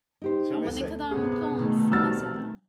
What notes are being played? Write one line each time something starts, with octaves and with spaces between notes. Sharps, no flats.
D#4 G4 C5
D2 A4
G2 C3 B3 G#4
B2 D#3 A3
G3 C4 F#4 E6 F6 A6